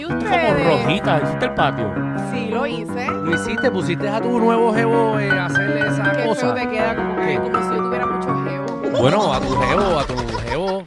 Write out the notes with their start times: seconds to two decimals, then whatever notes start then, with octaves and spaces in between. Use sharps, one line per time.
0.10 E2
0.29 E2
0.48 D3
0.66 G3
0.85 C#2
1.04 C#3
1.22 C#2
1.41 C#2
1.58 C#3 F#6
1.78 C#2
1.96 C#3
2.15 G3
2.33 G2
2.52 A#3
2.71 E3
2.89 G2
3.07 G2 E6
3.27 G2
3.32 F#6
3.45 A#3
3.57 F#6
3.63 G2
3.82 C#3
4.00 C#4
4.20 F#3
4.39 F#3
4.57 F#3
4.75 C#3
4.93 C#4
5.13 C#3
5.30 C#3 F#6
5.49 C#3
5.55 G6
5.68 D4
5.81 F#6
5.87 C#3
6.05 D4 G6
6.23 D4
6.42 B3
6.61 B3
6.79 C#2
6.98 F#3
7.17 F#3
7.35 C#2
7.54 F#3 E6
7.72 F#3
7.79 D6
7.92 C#2
8.03 D6
8.10 F#3
8.28 C#3 C#6
8.46 C#4
8.65 A#3
8.84 C#4
9.02 G3
9.22 G3
9.40 C#4
9.56 B5
9.59 G3 C#6
9.70 D6
9.77 D2 E6